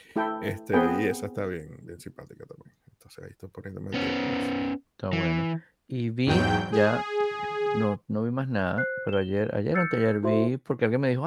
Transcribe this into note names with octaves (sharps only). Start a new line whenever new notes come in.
A3 E4 A4 G5
B3 C4 G#4 B4 G5
B3 C#4
E3
E2 G#2 F#3 G5 G6
G#4
C5 F#6 C7
E7 G7
E6 F6 G6 A6 C7 C#7
E4 F#4 A4 C5 E5 C6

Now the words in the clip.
Este, y esa está bien, bien simpática también. Entonces ahí estoy poniéndome el día con eso. Está bueno. Y vi, ya, no, no vi más nada, pero ayer, ayer o anteayer vi, porque alguien me dijo,